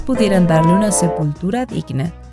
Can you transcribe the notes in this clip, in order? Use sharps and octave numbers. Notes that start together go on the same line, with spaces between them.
A3 C5 D#5
E3 C4 E4
F2 D4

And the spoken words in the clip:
pudieran darle una sepultura digna.